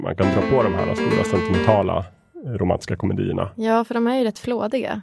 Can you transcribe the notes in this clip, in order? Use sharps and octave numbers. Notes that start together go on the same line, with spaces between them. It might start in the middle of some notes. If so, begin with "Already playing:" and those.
C4 E4
A3 C4
G3 A#3
A3
G3 A#3
A3
A3
A3
G3 A#3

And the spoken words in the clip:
Man kan dra på de här stora sentimentala eh, romantiska komedierna. Ja, för de är ju rätt flådiga.